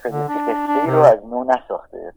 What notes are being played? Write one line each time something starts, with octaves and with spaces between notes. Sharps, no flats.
D3
D4
D4
C3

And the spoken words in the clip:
فردوسی قصه ای رو از نو نساخته.